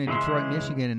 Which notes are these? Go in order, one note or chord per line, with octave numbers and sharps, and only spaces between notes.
C#3 E3 G#3 E5 C6